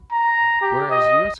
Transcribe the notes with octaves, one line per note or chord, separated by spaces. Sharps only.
A#5
G4
D#5